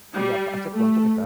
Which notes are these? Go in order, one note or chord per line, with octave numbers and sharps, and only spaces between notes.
G3
A3